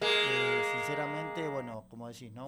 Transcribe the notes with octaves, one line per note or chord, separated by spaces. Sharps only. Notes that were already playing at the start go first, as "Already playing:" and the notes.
G#3 A#3